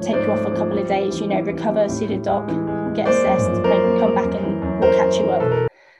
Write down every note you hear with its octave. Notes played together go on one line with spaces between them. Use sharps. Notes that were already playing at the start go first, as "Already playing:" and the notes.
Already playing: G#2 F3 A3 C#5
G#2 C5 D5
A3
F3
G3
G3
E3
E3
E3
G3
A2
A2
G#3
E3
G#3
G#3
A#3 C5 D5
F#2
F3
F#2 A#4 C5
A#3
F#2
F#2
E3
F#2
F#2 A#4 C5
F#2
E3
B2 A4 B4
A#4